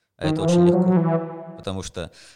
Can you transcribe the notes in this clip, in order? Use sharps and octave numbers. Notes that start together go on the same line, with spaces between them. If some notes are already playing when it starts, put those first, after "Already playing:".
D#3
E3
F3
F#3
E3